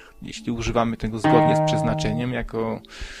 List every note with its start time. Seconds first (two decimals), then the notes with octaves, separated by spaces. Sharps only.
1.24 D#3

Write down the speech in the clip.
jeśli używamy tego zgodnie z przeznaczeniem, jako